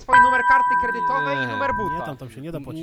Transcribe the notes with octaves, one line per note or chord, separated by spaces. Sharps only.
B5 G6